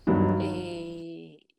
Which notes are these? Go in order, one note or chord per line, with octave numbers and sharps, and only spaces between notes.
G2 D#3 F#3